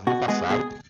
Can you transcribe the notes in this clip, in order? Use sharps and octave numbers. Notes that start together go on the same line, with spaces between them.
B2 F#4
G#3 B3 G#4
B2 G#4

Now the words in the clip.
passado,